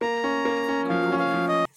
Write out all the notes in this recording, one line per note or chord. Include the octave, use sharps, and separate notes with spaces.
A#3 A#5
C#4
A#3
C#4
F3 F5
C#4
F5
F3
D#5